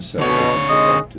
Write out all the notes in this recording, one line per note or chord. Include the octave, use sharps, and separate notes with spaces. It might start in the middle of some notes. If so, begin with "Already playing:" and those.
B2 D3 C#5
C3 D#3 G#3 D#5